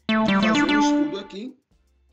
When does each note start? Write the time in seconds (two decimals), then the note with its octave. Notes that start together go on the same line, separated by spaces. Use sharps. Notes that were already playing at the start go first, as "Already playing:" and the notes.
0.09 A3
0.28 G3
0.42 A3
0.55 D4
0.69 D4